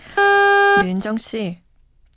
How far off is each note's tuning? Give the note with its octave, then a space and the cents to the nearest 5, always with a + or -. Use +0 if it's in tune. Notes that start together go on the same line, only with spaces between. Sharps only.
G4 +40